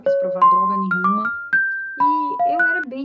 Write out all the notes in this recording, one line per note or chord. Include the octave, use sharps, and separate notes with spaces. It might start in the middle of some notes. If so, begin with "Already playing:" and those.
C#5
C6
F6
D6
F6
G6
B5
F5
F#6